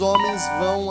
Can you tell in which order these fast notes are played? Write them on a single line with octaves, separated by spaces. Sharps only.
B5 A#5 D5 G5 F#5